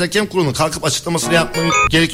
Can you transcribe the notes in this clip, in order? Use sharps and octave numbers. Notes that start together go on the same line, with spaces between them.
A#2 G#3 F#4
A#4 C#5 D7
G#4 B4 C5 D#6 C#7 D#7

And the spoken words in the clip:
Hakem Kurulu'nun kalkıp açıklamasını yapmaya gerek